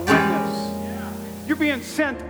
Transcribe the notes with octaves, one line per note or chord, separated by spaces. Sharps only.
E3 G#3 C#4 G4 D5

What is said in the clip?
witness. You're being sent